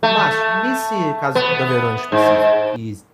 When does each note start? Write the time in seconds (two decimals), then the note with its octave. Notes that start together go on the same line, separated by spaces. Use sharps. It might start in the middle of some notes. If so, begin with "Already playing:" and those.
0.03 A3
1.35 B3
2.12 G#2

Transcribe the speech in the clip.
Márcio, nesse caso da Verônica específico, que